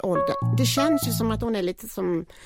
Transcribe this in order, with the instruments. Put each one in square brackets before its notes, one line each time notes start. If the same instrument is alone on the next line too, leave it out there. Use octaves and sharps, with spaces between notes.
[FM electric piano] C#5
A#1
E5
A1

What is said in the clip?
åldern. Det känns ju som att hon är lite som